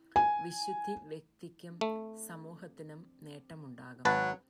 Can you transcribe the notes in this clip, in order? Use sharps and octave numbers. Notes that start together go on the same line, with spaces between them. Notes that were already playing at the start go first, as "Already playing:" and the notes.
G#5
A3
G#1 F#3 B4 A5